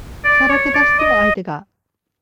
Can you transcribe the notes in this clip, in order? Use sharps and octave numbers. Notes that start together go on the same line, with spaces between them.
D5
C#5
D5
D#5